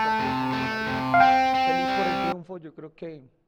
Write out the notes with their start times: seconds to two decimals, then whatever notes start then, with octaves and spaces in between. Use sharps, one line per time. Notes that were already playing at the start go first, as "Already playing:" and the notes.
Already playing: A3 A5
0.19 C3
0.53 A3
0.86 C3
1.14 F5
1.20 C4 G5
1.55 C4
1.88 G3